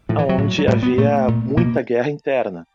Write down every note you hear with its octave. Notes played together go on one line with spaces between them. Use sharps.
A2 F3
E3
F#3
A2
F#3
A2 G3
B3
A#2 A3
A#2
B2 A#3